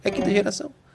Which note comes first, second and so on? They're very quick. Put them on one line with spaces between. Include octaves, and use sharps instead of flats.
G3 E4 C#4 F#3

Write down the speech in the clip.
É? quinta geração.